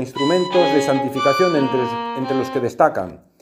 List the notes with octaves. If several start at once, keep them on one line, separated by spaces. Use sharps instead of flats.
B5
C#4 G#4
D6 F#6
A#3
C4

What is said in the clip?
instrumentos de santificación entre, entre los que destacan